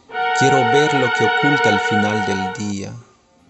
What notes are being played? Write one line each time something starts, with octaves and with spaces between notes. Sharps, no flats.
A4 A#4 F#5